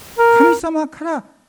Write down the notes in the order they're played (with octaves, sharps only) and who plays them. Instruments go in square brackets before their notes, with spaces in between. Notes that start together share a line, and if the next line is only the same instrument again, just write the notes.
[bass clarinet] A#4